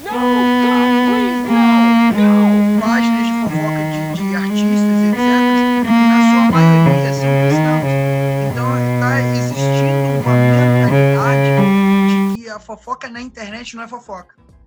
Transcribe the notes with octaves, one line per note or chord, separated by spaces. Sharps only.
B3
A#3
G#3
A#3
D#3
G3
G#3
B3
A#3
E3
C#3
C#3
D#3
C#3
B2
C#3
B2
C#3
C#3
G3